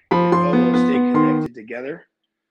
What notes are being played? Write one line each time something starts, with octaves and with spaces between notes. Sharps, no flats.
F3 B5
F3 C6
B3
B3
B3
D#3 C6